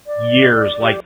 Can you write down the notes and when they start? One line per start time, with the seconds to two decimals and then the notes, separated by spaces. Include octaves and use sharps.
0.07 D5
0.82 G4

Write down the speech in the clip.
years like